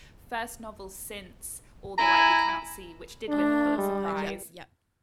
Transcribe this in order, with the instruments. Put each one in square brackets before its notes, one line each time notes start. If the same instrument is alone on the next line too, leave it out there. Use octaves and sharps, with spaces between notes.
[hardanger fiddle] E4 G#5 [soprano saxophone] A#5
[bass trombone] D4
G3